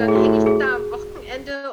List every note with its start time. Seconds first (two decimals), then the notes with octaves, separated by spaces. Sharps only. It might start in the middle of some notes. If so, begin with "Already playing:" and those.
Already playing: A2
0.08 G#4
0.15 F#4
0.46 G#4